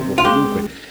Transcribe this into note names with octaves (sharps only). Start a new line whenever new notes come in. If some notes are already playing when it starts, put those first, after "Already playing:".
Already playing: C3
F4
G#3 G4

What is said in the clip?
Boh, comunque